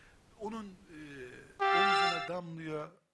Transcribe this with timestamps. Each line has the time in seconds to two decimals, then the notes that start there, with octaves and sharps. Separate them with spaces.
1.61 G4 F5 E6 A6